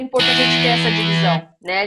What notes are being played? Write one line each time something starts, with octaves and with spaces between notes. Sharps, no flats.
E3 F#5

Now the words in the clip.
importante a gente ter essa divisão, né?